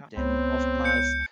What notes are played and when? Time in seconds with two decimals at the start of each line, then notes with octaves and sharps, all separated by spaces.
0.17 C#2 B3 C4 C#5
0.84 G6 C#7